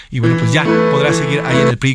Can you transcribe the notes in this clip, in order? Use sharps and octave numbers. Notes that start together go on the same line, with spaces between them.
E3
A3 E4 B4
E3
A3 E4 B4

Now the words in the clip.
Y bueno, pues ya podrá seguir ahí en el PRI.